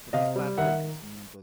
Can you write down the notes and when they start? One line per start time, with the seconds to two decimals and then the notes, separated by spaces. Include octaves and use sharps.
0.13 C3 D#5 F5
0.36 G3
0.58 D#3 E5 F#5